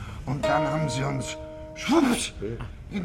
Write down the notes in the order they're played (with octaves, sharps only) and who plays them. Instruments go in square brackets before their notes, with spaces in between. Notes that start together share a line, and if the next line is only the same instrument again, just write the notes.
[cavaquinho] D#4 A#4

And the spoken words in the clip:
Und dann haben sie uns schwupps in